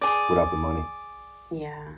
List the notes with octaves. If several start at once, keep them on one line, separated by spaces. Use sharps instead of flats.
G#4 D5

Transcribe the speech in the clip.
without the money. yeah.